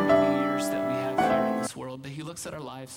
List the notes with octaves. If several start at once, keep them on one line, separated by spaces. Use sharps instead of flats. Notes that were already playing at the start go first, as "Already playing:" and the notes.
Already playing: E3 G3 D4 D5
E5
E3 A3 C4 F#5
E5